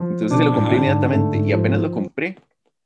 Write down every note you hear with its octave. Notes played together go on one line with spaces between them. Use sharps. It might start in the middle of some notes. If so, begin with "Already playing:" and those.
Already playing: F3
B2 D4
A2
D3
G#2
G#2 A3
G#2
F3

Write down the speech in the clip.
Entonces se lo compré inmediatamente y apenas lo compré,